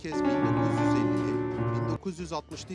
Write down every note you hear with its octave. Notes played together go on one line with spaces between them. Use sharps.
F#3 D4
C#4
D4
A#2
C#4
A#2
D4
F#3
F#3
A#2